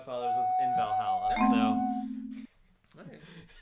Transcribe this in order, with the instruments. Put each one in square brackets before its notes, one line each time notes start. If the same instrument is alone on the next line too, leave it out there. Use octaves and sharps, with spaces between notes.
[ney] F#5
[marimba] A3 B3 C4